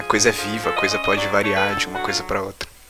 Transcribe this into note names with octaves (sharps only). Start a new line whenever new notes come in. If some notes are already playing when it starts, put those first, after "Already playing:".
Already playing: F3 G#4
D3
F3
G#3 A4
D#5
C#4 D#5
D#5
F#3 D5
A3 C#5
B4
D3 A4
F#3 F#4
F4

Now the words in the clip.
A coisa é viva, a coisa pode variar de uma coisa para outra.